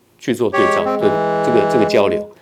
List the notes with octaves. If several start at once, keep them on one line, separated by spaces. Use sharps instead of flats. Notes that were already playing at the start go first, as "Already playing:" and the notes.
G#3 G4 C#5
C4
E3